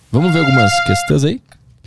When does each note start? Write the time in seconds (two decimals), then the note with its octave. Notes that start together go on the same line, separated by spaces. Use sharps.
0.17 F5